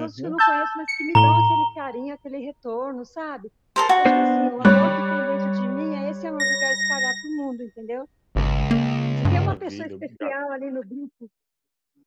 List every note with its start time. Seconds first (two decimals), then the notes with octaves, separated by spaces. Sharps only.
0.38 A5 E6 G6
0.88 C#7
1.15 A2 A#5 G7
3.76 A4 A#4 C5
3.89 F#4
4.06 B3 D4 C5
4.65 G3 C#5 F#6
6.40 A#6
8.36 G#1 C#2
8.71 A#3
9.25 G2